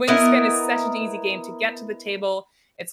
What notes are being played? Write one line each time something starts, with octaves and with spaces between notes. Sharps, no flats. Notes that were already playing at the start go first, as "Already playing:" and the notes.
B3 E4 A#4 D#5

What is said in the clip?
Wingspan is such an easy game to get to the table. It's